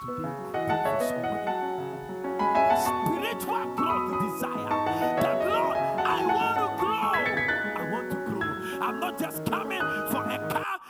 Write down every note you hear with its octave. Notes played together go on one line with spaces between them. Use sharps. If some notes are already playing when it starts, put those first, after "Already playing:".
Already playing: C#6 E6
B3
C#3
F#3
E3 D#5 F#5
G#3 F#5 A5
C#3 C#5 E5
B3 D#5
E3
D#5 F#5
G#3
F#3 F#5 A5
C#4
C#3
C#3
F#3
C#4
G#3 G#5 B5
C#4 E5 G#5
B2 F#5 A5
B2 A5 C#6
G#3
C#4
F#3
C#4
B2
B2 C#6 E6
F#3 B5 D#6
C#4 B5 D#6
E3
B3
G#2
D#4 A5 C#6
E3 F#5 A5
B3 D#5 F#5
C#3 C#5 E5
F#3
D#5
E2
E5
C#4 D#5
C#3 E5 G#5
F#3 F#5 A5
E3 A5
G#5
A3 F#5 A5
G#2
C#4 F#5 A5
E3
A5 C#6
A3
G#3 C#6 E6
B3 G#6 B6
A6 C#7
C#3 G#6 B6
D#4 F#6 A6
G#3
B3
F#3
C#4
A2
A2 E6 G#6
F#3
C#4
A3
C#4
D#3
D#3
A3
C#4
D#3 D#6 F#6
G#3
G#2
G#2
D#3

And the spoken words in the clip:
today I pray for somebody spiritual growth desire that lord i want to grow. I want to grow. I'm not just coming for a car.